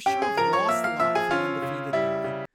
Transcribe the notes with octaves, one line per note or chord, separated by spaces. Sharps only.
C#4 G4 G5
G#4 G#5
F3 A#4 A#5
C#5 C#6
A#3 E5 E6
F5 F6
F3 E5 E6
G#4 G#5
C#4 F4 F5
C#3
G3 E4 E5
C#3